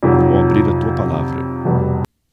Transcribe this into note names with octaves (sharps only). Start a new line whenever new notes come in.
F2 C3 D#3 F#3
F1 E2 B2 G3